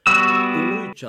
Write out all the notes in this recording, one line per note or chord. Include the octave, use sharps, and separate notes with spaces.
G3 B3 F#4 E6